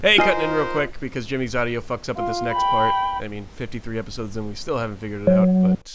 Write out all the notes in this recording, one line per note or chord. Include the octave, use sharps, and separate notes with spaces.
D#4 F4 A#4 C5 D#5 G#5 C7
F4
G5 B5
F#3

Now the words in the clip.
Hey, cutting in real quick because Jimmy's audio fucks up at this next part. I mean, 53 episodes and we still haven't figured it out, but